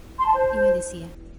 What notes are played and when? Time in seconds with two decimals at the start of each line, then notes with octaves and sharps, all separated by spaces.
0.19 C6
0.26 A5
0.34 C5